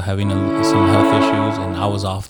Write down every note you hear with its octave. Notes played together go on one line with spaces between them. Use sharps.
D3 C#4 E4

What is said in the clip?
having a, some health issues, and I was off